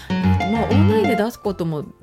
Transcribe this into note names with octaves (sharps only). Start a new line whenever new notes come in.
F#3
F#2
F5
D#2
G2
A3
F5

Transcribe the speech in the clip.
えーとまあ、オンラインで出すことも